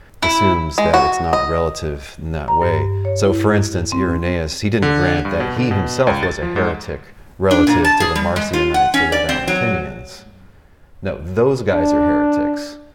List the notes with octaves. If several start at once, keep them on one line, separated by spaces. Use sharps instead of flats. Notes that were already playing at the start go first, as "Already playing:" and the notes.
E4
G#3
F#4
D#5
A#5
G2
C#5
E4
C4
D3
G2
B2
D3
B2
C#2
A6
F3
G#2
D4
A#2
A5
G#4
G3
G#3
F4
F#5
C#4
D5
C4
F#3
D4